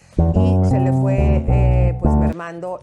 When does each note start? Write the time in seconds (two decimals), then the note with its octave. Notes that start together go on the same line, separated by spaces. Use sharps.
0.18 E2
0.36 F#2
0.71 C3
1.18 D2
1.48 B1
2.04 D2